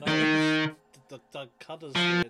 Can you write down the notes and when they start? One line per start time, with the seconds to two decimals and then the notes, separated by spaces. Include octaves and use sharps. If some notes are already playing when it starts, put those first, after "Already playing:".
0.08 D#3
1.96 F3